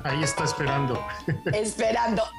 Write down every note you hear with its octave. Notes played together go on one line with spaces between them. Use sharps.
C#4 E4 B4
C#5
F#3 B4
B3 E4
G#3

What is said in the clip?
Ahí está esperando. Esperando.